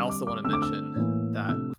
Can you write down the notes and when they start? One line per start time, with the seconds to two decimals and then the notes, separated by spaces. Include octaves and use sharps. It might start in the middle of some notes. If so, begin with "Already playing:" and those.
Already playing: D3 G3 C4
0.09 D6
0.27 D6
0.44 D3 A3 C4 E6
0.53 D6
0.62 E6
0.96 A2 E3 A#3
1.49 C3 F3 A3 D4 E6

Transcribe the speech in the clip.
also want to mention that we've